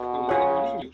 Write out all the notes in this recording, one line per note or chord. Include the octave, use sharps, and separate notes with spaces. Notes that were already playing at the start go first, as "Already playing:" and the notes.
Already playing: B2
C#3 F4 G#4 C#5 F#5